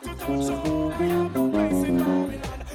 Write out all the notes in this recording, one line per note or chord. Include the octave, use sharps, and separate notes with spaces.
C#3
D#3
F3
C3
G#2
F#2
F2
F#2